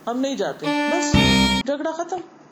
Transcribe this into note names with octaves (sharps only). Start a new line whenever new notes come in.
D4
C2 C3 A#4